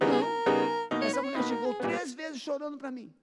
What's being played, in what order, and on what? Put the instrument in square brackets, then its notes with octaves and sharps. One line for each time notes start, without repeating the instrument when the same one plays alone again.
[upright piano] C#3 G3 B3 D#4 [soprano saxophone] A#4
[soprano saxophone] G#4
A#4
[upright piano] C#3 G3 B3 D#4
B2 A#3 D#4
[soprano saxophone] C#5
B4
C#5
[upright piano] B2 A#3 D#4 [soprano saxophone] B4
[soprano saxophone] A#4
G#4
[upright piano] A#2 G3 B3